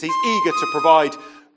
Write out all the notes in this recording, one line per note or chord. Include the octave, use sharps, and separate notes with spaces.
C6
D#6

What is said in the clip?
He's eager to provide